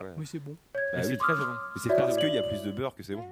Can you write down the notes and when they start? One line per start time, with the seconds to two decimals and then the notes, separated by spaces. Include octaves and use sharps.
0.75 C#5 G#6
1.20 C6 D6 D#6 F6
1.89 E4 F#4 C#5 D5 E5
2.17 D5 F#7